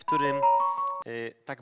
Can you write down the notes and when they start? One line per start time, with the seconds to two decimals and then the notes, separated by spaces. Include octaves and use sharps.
0.08 B5
0.25 C#5
0.43 A#5
0.60 C#6
0.77 C#6